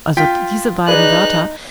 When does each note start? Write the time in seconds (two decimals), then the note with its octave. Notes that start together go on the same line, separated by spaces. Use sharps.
0.17 F4 G5 B6
0.88 D#4 G#4 B4 D5 F#6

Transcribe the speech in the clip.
Also diese beiden Wörter